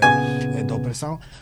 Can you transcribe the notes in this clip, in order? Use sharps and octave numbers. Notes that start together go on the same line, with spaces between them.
A#2 C#3 B3 G#5